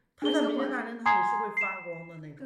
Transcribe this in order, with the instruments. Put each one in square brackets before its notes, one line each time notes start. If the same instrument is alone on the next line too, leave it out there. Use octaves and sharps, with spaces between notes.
[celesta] D4 G#4 G7
G#5 A#5 C6 D#6 G#6 C7
C7 E7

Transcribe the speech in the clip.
他在《明星大侦探》里是会发光的那种。